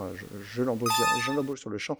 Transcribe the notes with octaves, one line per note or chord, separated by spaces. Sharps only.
A5 D#6 A6